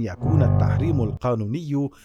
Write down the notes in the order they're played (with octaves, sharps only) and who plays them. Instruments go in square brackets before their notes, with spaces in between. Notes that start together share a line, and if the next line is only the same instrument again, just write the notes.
[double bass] G1 B2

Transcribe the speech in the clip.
يكون التحريم القانوني